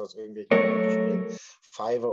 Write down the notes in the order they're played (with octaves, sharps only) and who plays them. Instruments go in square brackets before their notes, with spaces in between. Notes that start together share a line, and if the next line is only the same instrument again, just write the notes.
[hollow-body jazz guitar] F#3 A3 A#4 C#5